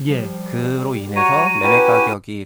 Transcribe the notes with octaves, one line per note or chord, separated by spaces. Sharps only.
F3 G3
F#4 C#5 A#5 D#7
C#4 E4 F#4 G4 B4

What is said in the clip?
예. 그로 인해서 매매 가격이